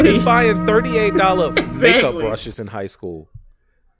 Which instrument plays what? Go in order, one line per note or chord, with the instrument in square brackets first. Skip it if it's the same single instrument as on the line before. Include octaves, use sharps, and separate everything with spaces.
[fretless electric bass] G#1 F3 [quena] D#4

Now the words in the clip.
Reagan is buying thirty-eight dollar makeup brushes in high school.